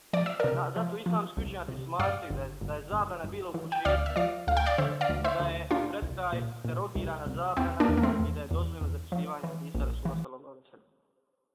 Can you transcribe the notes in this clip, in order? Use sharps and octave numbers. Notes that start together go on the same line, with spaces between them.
F3 D5
E5
C3 A#4 D5
F3
F3
C2
C3
G2 D5 F5
G1
G1
G1
G1
E3
G5
D2 D5 F5
E5
F3 D5 F5
D2 F5
G5
D5 F5
D3 C5 E5
D5 F5
D2
C5 E5
D2
A#2 D4 F4
C2
A#2
A#2
C2
C2
E2 C4 E4
A#3 D4
E2
A#3
A3 C4
E2
E2
E2
F3
E3
A#1
E3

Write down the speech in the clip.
I na, zato islamski učenjati smatraju da, je, da je zabrana bila u početku i da je pred taj derogirana zabrana i da je dozvoljeno zapisivanje hadisa Rasula sallallahu alaihi sallam.